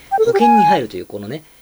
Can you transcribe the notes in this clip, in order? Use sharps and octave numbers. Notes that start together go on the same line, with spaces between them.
G5
A4
A#4
G4
G#5